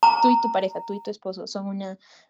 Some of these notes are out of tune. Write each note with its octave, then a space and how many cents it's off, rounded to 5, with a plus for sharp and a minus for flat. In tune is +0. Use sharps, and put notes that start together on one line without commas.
A#5 -20